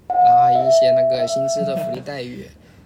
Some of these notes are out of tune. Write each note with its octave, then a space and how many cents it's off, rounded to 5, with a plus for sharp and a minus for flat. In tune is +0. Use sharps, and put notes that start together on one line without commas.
F#5 -45
E5 +0
E5 +15